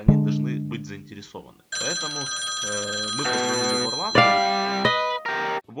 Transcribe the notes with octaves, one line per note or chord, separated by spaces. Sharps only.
D3 G#3 D4
B2
C2 G3 D5 F5
B4 D#5
G4 A#4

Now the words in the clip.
они должны быть заинтересованы. Поэтому э, мы позвонили в Орландо и в